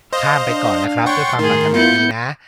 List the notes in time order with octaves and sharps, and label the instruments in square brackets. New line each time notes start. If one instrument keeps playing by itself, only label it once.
[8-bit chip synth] C5 D#5 [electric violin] F5
[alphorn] D4
[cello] C#5 [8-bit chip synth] F#5 G5 C#6 [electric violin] C6 A6
[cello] A2 G#4 [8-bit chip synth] D#3 [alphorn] A#4
[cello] B3 E4 [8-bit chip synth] F4 [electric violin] G6 C#7